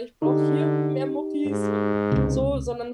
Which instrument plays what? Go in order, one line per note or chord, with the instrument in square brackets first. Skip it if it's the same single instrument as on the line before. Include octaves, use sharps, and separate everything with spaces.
[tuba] D3 [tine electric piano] D#4 G4
[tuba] G#2
[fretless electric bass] C#2 C3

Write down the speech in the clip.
ich brauche hier mehr Muckis und so, sondern